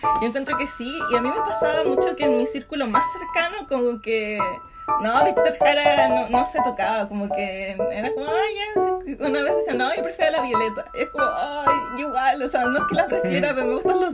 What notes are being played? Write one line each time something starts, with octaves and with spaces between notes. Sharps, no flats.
A5 D6
F#6
B5 E6
D6 F#6
B5 E6
A5 D6
A5 D6
E5 A5
B4 E5
A4 D5
F#4 B4
F#4 B4
A4 D5
B5 E6
B5 E6
A5 D6
A5
D5 F#5
B4 E5
D5 F#5
D5 F#5
E5 A5
E5 A5
F#5 B5
F#5 B5
E5 A5
D5 F#5
B4 E5
A4
A4
F#4
A4
A4 D5
F#4 B4
B4 E5
D5 F#5
F#5 B5
B5 E6
D6 F#6
B5 E6
D6 F#6
D6 F#6
D5 F#5
B4 E5
A4 D5
F#4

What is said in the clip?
Yo encuentro que sí, y a mí me pasaba mucho que en mi círculo más cercano, como que, no, Víctor Jara no, no se tocaba, como que era como, ay, ya, una vez decía, no, yo prefiero la Violeta. Y es como, ay, igual, o sea, no es que la prefiera, pero me gustan los